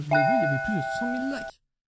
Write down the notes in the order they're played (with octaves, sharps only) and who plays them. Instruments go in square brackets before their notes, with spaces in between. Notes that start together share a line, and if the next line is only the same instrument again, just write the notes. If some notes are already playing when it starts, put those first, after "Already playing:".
[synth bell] E5 G5 F#6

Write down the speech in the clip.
que je l'ai vu, il y avait plus de 100 000 likes.